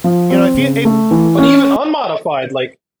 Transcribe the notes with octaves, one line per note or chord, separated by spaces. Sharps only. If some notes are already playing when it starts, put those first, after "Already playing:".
F3
C4
C#3
A3
E3
C#4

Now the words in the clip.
You know, if you if But even unmodified, like